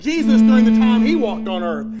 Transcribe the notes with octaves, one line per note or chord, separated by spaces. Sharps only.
A3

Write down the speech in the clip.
Jesus during the time he walked on earth.